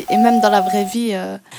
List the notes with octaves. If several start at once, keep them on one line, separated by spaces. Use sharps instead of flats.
F#5